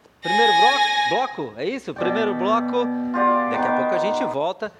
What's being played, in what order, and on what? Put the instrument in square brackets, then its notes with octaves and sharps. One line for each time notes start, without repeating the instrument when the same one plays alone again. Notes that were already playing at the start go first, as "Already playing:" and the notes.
[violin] G#5 A#6
[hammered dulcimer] B2 D5 G5
F4 G4 D5 F#5
D#3 B3 D#4 D6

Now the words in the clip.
primeiro bloco, bloco, é isso? Primeiro bloco. Daqui a pouco a gente volta.